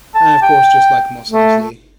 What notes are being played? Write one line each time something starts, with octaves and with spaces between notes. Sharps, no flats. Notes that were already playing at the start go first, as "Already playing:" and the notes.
A5
G5
A3